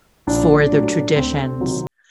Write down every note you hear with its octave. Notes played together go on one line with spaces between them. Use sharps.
A#1 D4
A2 F#3
D2 C4
C3 D#3 F#3